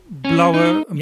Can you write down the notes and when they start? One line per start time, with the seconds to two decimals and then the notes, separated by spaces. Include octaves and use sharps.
0.25 C#4
0.54 D#4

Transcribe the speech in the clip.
blauwe, een Ja.